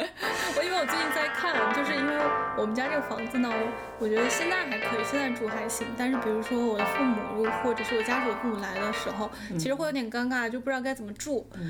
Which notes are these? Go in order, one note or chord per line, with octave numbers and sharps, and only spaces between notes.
G1 G2 F3 A3 C4
C4
F4
F4
C4
G2 E3 A3 D4
C4
C4
A#3
C4
A1 A2 E3 G3 D4
E4
E4
D4
A#3
A1 G2 D3 G3 C4
A#1 A2 F3 D4
G4
F4
C2 A#2 A3 G4
A#1 A#2 A3 A4
A#4
A4
G4
A4
A4
A#1 A#2 G3 G4
G4
A4
C2 A#2 A3
A#4
C2 A#2 F3
A#4
F2 C3 G3 A4
G4
G2 F3 A3
G4
A#4
A4
E2 C3 E3 A3 A4
E2 D3 A3 A4
A#4